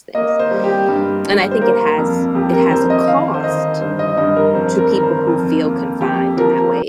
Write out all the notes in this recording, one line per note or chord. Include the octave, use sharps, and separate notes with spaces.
A#3 D#5
C5
G3
G4
G2
G2
C5
A#3 A#4
F2
F2 G4
A#4
F2 C5
D#5
D#3 F5
C5
D#3 D#5
G2 C5
D#5
G2 D#5
A#4
F2 C5
A#4
D#3 A#4
C5
F2
A#3
F2 G4
F3 A#4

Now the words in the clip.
things and i think it has it has a cost to people who feel confined in that way.